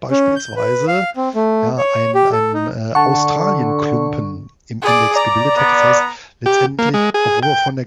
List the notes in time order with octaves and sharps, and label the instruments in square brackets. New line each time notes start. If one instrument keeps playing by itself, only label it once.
[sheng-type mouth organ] C#4
G6
B4
F5
C4
A3
C#5
G4
A4
D#4
[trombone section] D3 [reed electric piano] F#5 A5 [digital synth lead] C#6
[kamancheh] G#4 D5
[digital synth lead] D5 [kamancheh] A#5
[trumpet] B3 [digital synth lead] D5
[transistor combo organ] G4
A#3
G#3
G#4
G5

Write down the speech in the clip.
beispielsweise ja, ein, ein äh, Australien-Klumpen im Index gebildet hat. Das heißt, letztendlich, obwohl wir von der